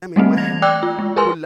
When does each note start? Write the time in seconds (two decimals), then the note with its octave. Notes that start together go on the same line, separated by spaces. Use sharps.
0.16 G3 A3 A#3 C4
0.37 E3 G#6 A#6 F7
0.62 D5 G5 D6 E6 F#6
0.83 F4
0.99 G#3
1.16 G#4 A#4 B4 G#5 C6